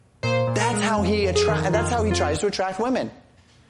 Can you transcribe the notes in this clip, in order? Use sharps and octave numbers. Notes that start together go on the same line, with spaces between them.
A#2 C5
A#2
A#4
G#3
F2
F2
G#4
D#3
F2 F4
F2
F4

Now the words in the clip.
That's how he attract, that's how he tries to attract women.